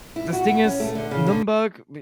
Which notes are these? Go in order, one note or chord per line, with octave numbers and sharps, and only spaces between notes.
E4
F#4
E4
C#4
A3
D3
C#3
D3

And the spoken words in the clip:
Das Ding ist, Nürnberg,